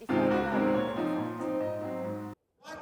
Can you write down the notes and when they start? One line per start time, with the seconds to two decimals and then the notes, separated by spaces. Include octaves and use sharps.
0.09 C3 D#3 G#3 C4 F4
0.30 C#2 F#4
0.52 C3 D#3 G#3 C4 A#4
0.74 A#2 C#5
0.96 F3 C4 D#4
1.16 A#2
1.39 F3 C4 D#4
1.60 G#2 D#5
1.81 F#3 C4
2.03 G#2